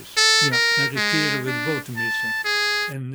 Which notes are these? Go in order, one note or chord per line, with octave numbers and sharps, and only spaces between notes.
A4
A#4
G#3
D4
A5
G#4